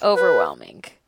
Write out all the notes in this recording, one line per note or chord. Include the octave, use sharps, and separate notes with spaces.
B4